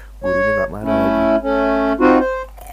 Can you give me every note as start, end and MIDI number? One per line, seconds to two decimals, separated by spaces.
0.24 0.64 73
0.84 1.36 57
0.84 1.36 61
0.84 1.36 64
1.43 1.93 57
1.43 1.93 61
2.00 2.18 60
2.00 2.18 63
2.00 2.18 65
2.00 2.18 66
2.19 2.42 72